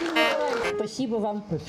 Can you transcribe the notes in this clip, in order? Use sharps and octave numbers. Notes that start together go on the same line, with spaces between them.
A#3 D#5
C#5
B4
A#4
F3 G#4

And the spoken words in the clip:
Спасибо вам, Спасибо.